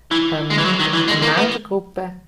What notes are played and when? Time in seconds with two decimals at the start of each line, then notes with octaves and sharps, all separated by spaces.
0.11 E3
0.50 G#3
0.58 E3
0.65 F#3
0.79 D#3
0.93 E3
1.08 G#3
1.22 A#3
1.37 B3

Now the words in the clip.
ähm, eine Menschengruppe